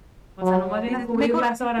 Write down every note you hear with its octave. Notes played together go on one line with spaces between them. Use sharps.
F#3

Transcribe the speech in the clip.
O sea, nomás viene a cubrir mejor, las horas.